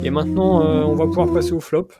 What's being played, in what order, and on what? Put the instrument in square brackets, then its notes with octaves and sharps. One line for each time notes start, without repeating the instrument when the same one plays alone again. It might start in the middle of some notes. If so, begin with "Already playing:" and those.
Already playing: [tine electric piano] F2 F3
[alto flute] D#4
D#4
[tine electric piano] F#2 F#3 [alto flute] D4
[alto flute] C4
E4
E4
[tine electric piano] E2 E3 [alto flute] F4
[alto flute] E4
F4